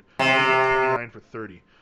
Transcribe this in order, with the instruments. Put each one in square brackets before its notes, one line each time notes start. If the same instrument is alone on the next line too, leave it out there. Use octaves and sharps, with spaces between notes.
[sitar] C3